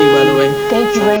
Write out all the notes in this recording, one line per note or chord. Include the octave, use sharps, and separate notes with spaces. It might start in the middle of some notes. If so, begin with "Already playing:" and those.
Already playing: G#4
G#4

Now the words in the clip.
you, by the way? Thank you very